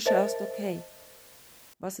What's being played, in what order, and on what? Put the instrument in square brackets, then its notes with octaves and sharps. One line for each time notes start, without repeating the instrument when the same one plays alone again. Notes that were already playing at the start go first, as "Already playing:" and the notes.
[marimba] A#4 C5 D#5 E5 A5 A6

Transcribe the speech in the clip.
schaust, okay, was